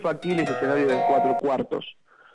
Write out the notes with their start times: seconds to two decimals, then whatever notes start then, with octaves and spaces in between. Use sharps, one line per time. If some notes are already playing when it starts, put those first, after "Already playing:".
0.22 F#5
0.30 F5
0.38 E5
0.46 B2 D#5
0.89 F#3 A#3